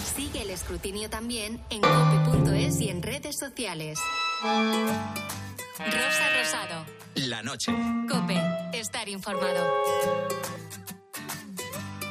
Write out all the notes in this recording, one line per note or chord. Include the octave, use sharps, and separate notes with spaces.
D#3 C4 D4 B4 D6
F#2 C#3 F3
B5 E6
A3 G#5 D6
D#3
A#3
F3
E5
G#4 C5 C#5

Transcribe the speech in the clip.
Sigue el escrutinio también en cope.es y en redes sociales. Rosa Rosado. La noche. Cope. Estar informado.